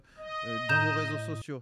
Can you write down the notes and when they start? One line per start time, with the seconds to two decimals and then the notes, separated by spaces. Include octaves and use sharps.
0.18 D#5
0.69 A2 A#5 G6 E7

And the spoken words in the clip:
euh, dans vos réseaux sociaux.